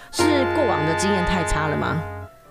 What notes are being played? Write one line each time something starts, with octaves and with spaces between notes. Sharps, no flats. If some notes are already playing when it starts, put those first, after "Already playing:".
F#2 G#3 F4 A#4 A5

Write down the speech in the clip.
是过往的经验太差了吗？